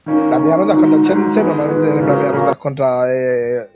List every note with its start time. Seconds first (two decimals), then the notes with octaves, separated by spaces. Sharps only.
0.06 D#3 A#3 C#4
0.38 D#3 A#3 C#4
0.71 G#2 D#3 F#3
1.04 G#2 D#3 F#3
1.35 G#2 E3 G#3 B3
1.69 G#2 E3 G#3 B3
2.00 C#3 F#3 A#3 C#4
2.33 C#3 F#3 A#3 C#4